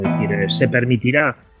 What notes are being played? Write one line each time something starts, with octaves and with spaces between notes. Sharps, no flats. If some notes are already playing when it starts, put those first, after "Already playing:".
A2 E3 B3 B4 D#5